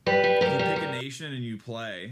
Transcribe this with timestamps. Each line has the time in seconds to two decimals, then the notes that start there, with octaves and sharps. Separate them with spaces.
0.06 G3 B4
0.24 G3
0.41 G3 A#4
0.59 G3
0.76 G3